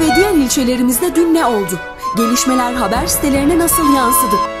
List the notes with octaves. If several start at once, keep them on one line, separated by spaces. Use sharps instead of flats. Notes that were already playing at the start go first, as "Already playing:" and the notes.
F#5
C6
D#6
C#6
D#6
C#6
C6